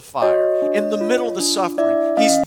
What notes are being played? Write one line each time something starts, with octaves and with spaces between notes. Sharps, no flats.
F#4 C#5 D#5
D4
F4
D4
E4 D5 E5
C#4 D#5 F5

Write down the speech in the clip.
fire, in the middle of the suffering. He's